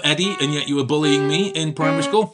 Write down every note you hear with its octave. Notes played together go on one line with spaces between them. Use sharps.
F#4
G4
C#4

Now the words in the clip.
Eddie, and yet you were bullying me in primary school?